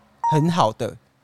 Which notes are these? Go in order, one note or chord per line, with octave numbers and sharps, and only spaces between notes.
A#5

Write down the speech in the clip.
很好的，